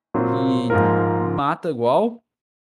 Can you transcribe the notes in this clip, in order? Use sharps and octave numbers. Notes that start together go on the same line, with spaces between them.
A#2 F#3 C4 F4
G#2 F3 A#3 F4 A#4